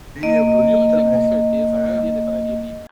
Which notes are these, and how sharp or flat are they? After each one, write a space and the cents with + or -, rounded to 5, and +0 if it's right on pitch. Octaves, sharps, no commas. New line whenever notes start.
A#3 -20 D#5 +0